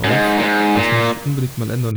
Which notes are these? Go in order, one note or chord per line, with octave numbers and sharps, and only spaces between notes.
F#2
G#2
A#2
G#2
A#2